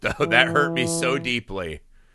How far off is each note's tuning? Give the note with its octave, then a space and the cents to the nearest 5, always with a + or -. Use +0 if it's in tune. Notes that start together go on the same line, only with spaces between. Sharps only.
E3 +15